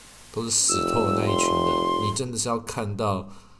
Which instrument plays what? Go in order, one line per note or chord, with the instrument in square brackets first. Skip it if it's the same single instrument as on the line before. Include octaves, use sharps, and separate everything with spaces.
[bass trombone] F1 [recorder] E6
[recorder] C6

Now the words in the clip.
都是死透的那一群人。你真的是要看到，